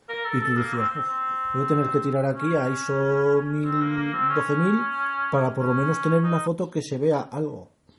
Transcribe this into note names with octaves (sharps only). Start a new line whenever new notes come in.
A#4
A4
A4
A#3
C4
C4
C4
C#4
C4
A#3
A#3
C4
C#4
C#4
D#4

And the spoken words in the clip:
Y tú decías, "Uf, voy a tener que tirar aquí a ISO 1000, 12000 para por lo menos tener una foto que se vea algo.